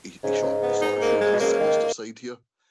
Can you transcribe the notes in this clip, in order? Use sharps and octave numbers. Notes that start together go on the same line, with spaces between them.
G#2 C#3
C#3
B3
D#4
A#3
G#3
B2
C#3 A#3
D#3